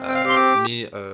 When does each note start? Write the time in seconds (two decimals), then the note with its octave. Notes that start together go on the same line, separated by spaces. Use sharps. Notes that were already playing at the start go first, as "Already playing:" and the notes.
Already playing: C4
0.09 G5
0.15 F5
0.25 G4 C6
0.36 D6